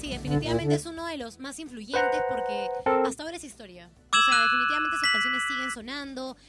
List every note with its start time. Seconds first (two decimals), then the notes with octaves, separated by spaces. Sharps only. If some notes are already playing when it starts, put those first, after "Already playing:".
0.23 D3
0.41 A#2
0.60 D3
1.94 B4 C5 F#5 A#5
2.86 C4 A4 A#4
4.13 D6 E6 G#6 E7 F#7
4.32 F#6 D#7
5.04 B6 F#7